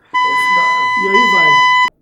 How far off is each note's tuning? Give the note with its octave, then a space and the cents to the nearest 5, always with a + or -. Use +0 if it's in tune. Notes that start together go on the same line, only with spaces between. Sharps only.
B5 +25
B5 +25